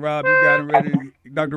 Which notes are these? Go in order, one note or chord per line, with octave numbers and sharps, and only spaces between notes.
C5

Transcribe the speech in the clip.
Rob, you got him ready. Dr.